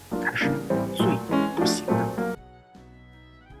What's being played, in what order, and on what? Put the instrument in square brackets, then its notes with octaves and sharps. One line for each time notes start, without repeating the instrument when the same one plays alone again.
[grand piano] F#3 A#3 D4 F4
C#3 E3 G3 A#3 D4
A2 E3 G3 C4
A#2 F#3 A3
E3 G#3 C#4
F3 A3 D4 F#4
A#2 F#3 A3 C4
F#3 A#3